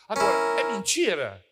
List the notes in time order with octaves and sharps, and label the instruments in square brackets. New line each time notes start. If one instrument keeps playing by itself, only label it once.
[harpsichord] C#4 E4 [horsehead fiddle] A#4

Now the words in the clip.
Agora, é mentira?